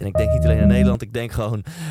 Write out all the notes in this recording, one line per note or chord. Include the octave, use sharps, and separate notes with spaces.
D#2 D#5
D#2
G3